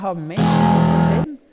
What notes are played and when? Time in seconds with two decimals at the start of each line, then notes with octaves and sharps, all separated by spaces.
0.38 E2 G#3